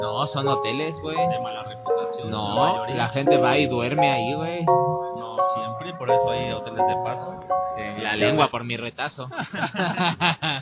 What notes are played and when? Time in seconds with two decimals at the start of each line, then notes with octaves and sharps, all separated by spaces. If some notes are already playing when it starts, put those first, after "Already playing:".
Already playing: G#4 C5 D#5 A#5
0.44 G#4 C#5 G#5 C#6
1.16 C5 F#5 C6
1.86 A#4 C#5 F#5 C6
2.57 C#5 F#5 A#5
3.26 D#4 F#4 C5 F5
3.97 C5 F5 G#5
4.67 F#4 C5 F5 A#5 C#6
5.38 C#5 F#5 C#6
6.09 G#4 C5 F5 A#5
6.78 F#4 C#5 F#5 A#5
7.50 C#5 F#5 C#6
8.20 D#4 G#4 D#5